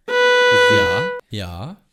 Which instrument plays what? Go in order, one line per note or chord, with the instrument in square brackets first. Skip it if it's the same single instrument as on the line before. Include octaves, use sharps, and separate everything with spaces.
[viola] B4